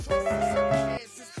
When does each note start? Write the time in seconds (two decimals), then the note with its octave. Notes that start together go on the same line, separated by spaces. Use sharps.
0.10 G3 C#5
0.21 C#5
0.26 C#2 E5
0.41 F5
0.51 C#2
0.56 C#5
0.71 C#3 E5